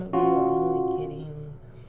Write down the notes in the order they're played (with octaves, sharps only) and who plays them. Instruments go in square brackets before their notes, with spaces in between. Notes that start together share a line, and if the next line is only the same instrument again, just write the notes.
[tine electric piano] C#4 F4 F#4